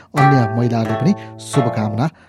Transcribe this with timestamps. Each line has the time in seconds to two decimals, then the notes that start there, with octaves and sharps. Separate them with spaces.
0.17 A2 A3 G4
0.85 A2 A3
1.53 A#2 F3 A3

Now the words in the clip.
अन्य महिलाहरूले पनि शुभकामना